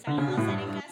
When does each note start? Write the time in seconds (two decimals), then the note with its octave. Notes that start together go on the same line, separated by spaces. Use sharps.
0.07 D3
0.18 C#3
0.27 B2
0.37 A2
0.48 G2